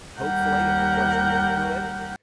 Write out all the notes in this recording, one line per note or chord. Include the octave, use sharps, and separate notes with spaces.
D#2 G3 A#4 F#5 G6